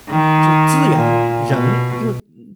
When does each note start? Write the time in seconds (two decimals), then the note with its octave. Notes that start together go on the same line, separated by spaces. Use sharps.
0.10 D#3
0.96 A#2
1.49 B2